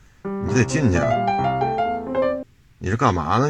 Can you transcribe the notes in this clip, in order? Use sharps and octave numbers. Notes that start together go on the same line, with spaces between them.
G3
C2
C4
A#2 D5
E5
F5
G3
G5
C2
F5
A3 G5
F5
E2
C4
C5
D5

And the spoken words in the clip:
你就得进去啊！你是干嘛呢？